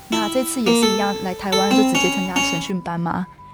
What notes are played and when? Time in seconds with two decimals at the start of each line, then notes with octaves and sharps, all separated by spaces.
0.12 E4
0.67 A#3
0.83 A4
1.53 A4
1.71 C4
1.95 C#4
2.36 C#4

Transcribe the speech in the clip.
那这次也是一样，来台湾就直接参加神训班吗？